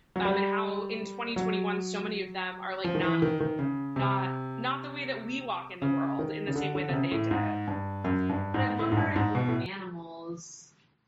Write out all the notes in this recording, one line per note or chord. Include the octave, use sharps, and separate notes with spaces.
F#3
G3
F#3
F3
D#3
E3
D#3
D#3
C#3
C3
C#3
D#3
C#3
D3
D3
C3
C#3
A2
G#2
G2
F#2
G2
G#2
A2
G#2
G2
G#2
B2
A2